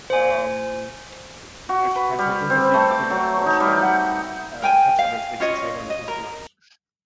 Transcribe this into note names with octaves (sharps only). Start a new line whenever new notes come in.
C5 G#5
F#4
B4
G3
C4
A3
D6
F#3
D#4
G3
F#5
A#4 G5 G#5
F5
C#4 F4 C#5 D#5
D#5
A#4